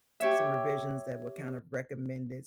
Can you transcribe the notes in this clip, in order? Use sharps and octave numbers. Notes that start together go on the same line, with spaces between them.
G4 C#5 E5